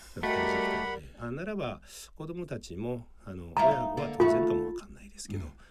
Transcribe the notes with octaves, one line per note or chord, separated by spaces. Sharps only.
G3 A3 F#4 A#4 D#5 F#5 G5 B5
G3 E4 F4 A#5
D#4
D3 A#3
D#2 A3 F4 F#4